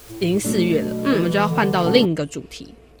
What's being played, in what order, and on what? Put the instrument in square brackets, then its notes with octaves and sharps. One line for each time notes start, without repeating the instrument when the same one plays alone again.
[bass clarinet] A2
G#2
G#2
[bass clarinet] B2 [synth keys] F#3 A3 D4
[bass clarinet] E3
D3
[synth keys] B2 A3 C#4 F#4 A4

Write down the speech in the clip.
已经四月了，嗯我们就要换到另一个主题。